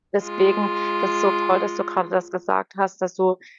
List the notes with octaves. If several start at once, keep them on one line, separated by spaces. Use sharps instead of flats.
G#3 F4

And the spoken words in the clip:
Deswegen, das ist so toll, dass du gerade das gesagt hast, dass du